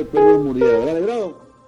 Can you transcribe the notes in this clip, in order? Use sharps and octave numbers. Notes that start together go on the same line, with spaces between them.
G#4
A#4